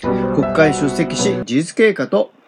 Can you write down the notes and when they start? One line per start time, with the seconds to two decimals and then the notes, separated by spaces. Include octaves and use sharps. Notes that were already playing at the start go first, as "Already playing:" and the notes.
0.03 B1 B2 G3 B4
0.23 C5
0.43 E5
0.61 F#5
1.19 B2 F#3 B3